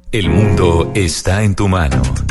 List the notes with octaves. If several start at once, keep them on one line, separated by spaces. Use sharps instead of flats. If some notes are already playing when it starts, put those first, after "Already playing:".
C2 G#2 C3 F3
C3 F3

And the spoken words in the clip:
El mundo está en tu mano.